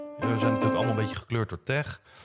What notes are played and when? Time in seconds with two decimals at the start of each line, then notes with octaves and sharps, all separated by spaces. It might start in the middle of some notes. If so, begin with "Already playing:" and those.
Already playing: D4
0.22 C4 C5
0.42 C4 C5
0.62 C4 C5
0.82 C4 C5